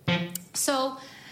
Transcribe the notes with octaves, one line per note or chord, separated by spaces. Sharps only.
F3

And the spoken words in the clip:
So,